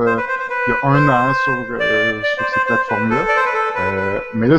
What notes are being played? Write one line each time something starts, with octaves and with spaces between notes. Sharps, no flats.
C5
B4
C5
C5
B4
C5
D5
D5
C5
C5
C5
B4
A4
D5
C5
B4
A4
B4
B4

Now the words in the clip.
euh, il y a un an sur sur cette plateforme là. Mais là,